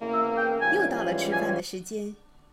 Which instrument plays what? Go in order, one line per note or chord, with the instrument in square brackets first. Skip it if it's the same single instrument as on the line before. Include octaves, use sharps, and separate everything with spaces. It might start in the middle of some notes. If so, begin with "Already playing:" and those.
Already playing: [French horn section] E2 C#3 E3 A#3
[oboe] E5
G5
[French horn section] G#2 E3 G3 C#4 F4 [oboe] G#5
[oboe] G#5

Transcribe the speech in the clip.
又到了吃饭的时间，